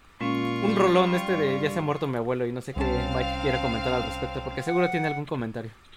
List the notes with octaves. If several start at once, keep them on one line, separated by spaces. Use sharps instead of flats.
A#2 G#3 C#4 F4 C#6
G3
G2
C2 C4 C#4 F5 A5
F#5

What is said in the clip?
Un rolón este de ya se ha muerto mi abuelo y no sé qué Mike quiera comentar al respecto, porque seguro tiene algún comentario.